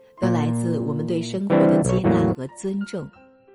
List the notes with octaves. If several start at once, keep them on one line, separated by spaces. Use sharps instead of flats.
A#2
E3 G3 C4 D4 E4
B1 C#5
E2 A2 F#3 A#3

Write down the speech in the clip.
都来自我们对生活的接纳和尊重。